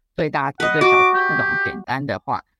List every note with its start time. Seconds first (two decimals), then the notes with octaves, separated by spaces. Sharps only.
0.60 B4 D#5 F#5
0.81 F#4 D6
1.14 G4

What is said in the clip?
最大值、最小值这种简单的话，